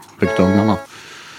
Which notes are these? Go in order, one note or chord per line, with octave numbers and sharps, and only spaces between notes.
A3 C#4 E4 C#5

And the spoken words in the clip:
byggt ugnarna.